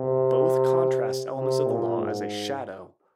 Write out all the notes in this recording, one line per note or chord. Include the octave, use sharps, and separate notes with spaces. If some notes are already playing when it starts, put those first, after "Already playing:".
Already playing: C3
C3
A#2
G#2